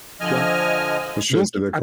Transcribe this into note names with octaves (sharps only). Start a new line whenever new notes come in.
D3 F3 D#5 G#5 F6